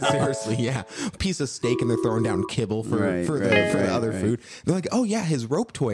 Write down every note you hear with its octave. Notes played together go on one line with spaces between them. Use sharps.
A4 C#5 E5 A5
E4 F#4 G4
G#4 D#5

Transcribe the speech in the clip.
Seriously, yeah, piece of steak, and they're throwing down kibble for Right, for the right, for the other food. They're like, oh yeah, his rope toy.